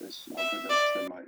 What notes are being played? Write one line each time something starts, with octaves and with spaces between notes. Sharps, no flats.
E5
D5